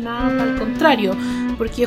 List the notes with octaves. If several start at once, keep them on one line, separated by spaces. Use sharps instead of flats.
C4
B3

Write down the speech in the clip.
nada, al contrario, porque